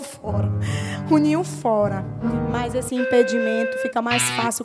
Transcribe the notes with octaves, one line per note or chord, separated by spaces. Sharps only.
F2 G#2
D3 G3
A1 B2 D3
C2 G#2 D#3 G#3 A#3 B3
C5
B2